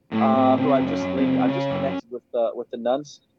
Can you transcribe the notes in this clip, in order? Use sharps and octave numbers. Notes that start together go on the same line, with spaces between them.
A2 A3
A2 C4
C#3 C4
F#2
C#4
F#2
C4
C#3
C#3 C#4
F#2